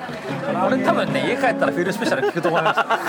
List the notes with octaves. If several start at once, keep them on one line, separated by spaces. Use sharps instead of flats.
D#2
C#3 F3
C#2 C4
C3 F3 G#3
C#2
C3 F3 G#3
A2 C#4
F3 G#3
A2
F3 G#3
B2